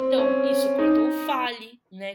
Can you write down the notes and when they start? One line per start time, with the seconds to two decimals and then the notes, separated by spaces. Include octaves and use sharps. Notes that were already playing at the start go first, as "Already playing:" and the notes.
Already playing: C4
0.18 C#4
0.78 D#4